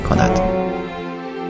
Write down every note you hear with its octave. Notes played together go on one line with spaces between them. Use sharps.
F#3
A2
F#3